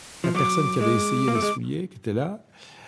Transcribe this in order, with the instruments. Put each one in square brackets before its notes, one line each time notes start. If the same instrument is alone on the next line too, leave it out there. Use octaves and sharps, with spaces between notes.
[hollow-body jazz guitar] F3
[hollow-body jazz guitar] F#3 [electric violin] D6
[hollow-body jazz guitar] G#3 [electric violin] D6
[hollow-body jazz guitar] A#3
A3
G#3